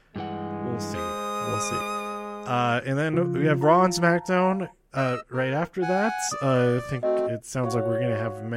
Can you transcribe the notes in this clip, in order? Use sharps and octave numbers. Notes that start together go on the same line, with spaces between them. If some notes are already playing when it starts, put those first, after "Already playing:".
G2 E3 G#3 F#5
C5 D#6
C#3 F3 F4
F5 A5 A#5
D#5 E6
A#4
F#5 G#5
D5 D#6
A3 C4 F#4 D#5
F#4 C#5 F5 F#5